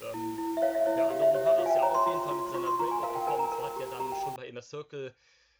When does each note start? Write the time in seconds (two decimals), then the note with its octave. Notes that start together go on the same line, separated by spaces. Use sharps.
0.14 E4
0.38 E4
0.57 E5
0.62 C#5 F5
0.75 E5
0.86 E4 C#5
0.99 E5
1.10 G4 F5
1.22 E5
1.34 G4 C#5
1.46 E5
1.58 F4 F5
1.66 G#5
1.70 G5
1.82 C#5 A#5
1.94 C6
2.06 F4 C6
2.31 F4
2.46 C6
2.54 F4 C#6
2.66 C6
2.79 F4 A#5
2.91 G#5
3.03 A#4 F5
3.15 G5
3.27 A#4 G#5
3.39 A#5
3.52 A#4
3.76 G4
4.00 G4 A#5
4.12 G5